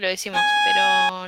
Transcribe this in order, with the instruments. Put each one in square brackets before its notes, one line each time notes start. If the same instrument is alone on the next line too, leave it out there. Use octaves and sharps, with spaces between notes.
[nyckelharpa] G#5